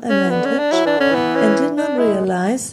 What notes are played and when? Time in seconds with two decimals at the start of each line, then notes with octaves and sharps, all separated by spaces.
0.10 C#4
0.24 E3
0.30 D3 B3
0.45 C#4
0.59 D4
0.72 F#3 E4
0.85 E3 D4
0.98 D3 C#4
1.11 E3 B3
1.35 C#4
1.77 D4
1.98 G#3 E4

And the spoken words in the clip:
advantage and did not realize